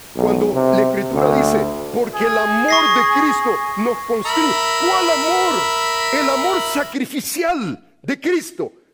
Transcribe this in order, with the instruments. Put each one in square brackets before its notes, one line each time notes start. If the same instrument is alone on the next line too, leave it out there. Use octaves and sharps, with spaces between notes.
[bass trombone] B1
C3
D2
[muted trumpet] G#4
[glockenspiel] C#6 A#6 C7
[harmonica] A#4 E5 B5